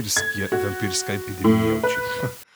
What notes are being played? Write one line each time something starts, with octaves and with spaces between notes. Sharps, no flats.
G#6
F#4
A2
B4